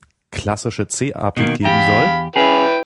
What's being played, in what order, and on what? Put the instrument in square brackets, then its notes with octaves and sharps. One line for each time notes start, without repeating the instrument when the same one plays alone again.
[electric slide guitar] B2 D#3 A#3
[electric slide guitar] E2 G4 [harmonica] F5 B5
[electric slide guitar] C#4 G#4 [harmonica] E4 B4 G5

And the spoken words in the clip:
klassische C-API geben soll.